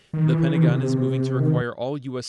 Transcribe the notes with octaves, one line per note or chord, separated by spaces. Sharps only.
D#3
E3
E3
D#3
C3
D#3